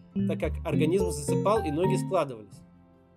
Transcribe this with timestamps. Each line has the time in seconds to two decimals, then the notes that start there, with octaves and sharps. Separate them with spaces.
0.16 A#2 G3
0.44 D2
0.72 C3 F3 C4
1.00 D2 A4
1.28 C3 F3 C4 A#4
1.56 E2 G5
1.84 D3 A3 C4 A#5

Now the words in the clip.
так как организм засыпал и ноги складывались.